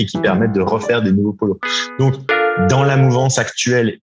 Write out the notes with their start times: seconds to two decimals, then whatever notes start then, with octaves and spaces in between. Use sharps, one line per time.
0.15 E3
0.27 C2
0.66 G#3
0.83 D5
1.63 B3 G#4
2.29 D4 F4 A4 A#4 F5 F6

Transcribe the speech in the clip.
et qui permettent de refaire des nouveaux polos. Donc, dans la mouvance actuelle,